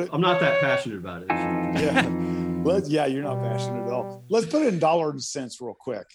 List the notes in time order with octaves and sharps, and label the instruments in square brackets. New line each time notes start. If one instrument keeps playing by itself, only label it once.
[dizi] C#5
[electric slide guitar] F2 E3 D#4 F4 A4 G#5
[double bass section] B2 [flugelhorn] G3